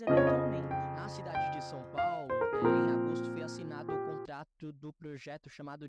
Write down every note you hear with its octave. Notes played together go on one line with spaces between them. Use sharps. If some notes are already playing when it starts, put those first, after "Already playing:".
F2 C#3 F3 D#5
C#5
D#5
G5
G5
F5
C5
A#4
G#4
A#2 F3 C4 A#4
G4